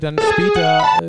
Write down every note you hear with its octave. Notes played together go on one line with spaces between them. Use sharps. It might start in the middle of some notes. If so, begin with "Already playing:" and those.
A4
G#4
F#5
B5
A5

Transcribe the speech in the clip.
dann später